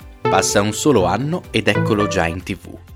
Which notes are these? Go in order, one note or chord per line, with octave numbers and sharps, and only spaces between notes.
B2 A4
B2
A2 E3 B4
D5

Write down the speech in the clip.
Passa un solo anno ed eccolo già in tv.